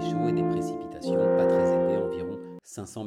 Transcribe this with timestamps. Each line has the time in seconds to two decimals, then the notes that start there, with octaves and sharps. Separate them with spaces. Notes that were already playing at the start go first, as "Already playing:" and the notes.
Already playing: E3 A3 D4 F4
1.03 F3 C4 G4 A#4